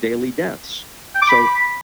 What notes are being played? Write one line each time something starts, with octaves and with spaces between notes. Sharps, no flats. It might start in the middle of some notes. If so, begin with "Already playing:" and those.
G5
D6
B5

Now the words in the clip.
daily deaths. So